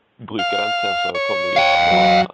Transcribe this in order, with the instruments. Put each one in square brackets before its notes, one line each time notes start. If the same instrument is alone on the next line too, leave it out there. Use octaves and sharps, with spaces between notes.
[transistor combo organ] F5
C#5
[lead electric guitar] F5 G5
[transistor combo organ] F#3